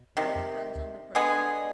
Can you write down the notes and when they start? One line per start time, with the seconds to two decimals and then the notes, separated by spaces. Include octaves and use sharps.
0.17 C3 D#3
1.15 D3 G#3 B3 G#4